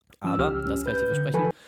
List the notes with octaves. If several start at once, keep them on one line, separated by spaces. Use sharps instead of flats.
F3 C#4 E6
C#2 G4 F6
C#4
B4 G6
D3
F3 A4 B4 G#5 B5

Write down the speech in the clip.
Aber, das kann ich dir versprechen,